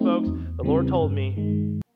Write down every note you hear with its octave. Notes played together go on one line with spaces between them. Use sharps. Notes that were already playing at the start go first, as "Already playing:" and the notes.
Already playing: F#3 A3 C4 D#4
E2
C#3 E3 G3 C4
G2
D#3 G#3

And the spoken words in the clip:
folks, the Lord told me,